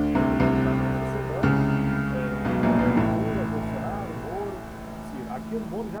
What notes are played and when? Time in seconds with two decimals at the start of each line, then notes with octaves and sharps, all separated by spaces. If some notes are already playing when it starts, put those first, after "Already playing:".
Already playing: D2 D3
0.15 C2 C3
0.40 C2 C3
1.43 C#2 C#3
2.45 B1 B2
2.63 A#1 A#2
2.79 B1 B2
2.96 A1 A2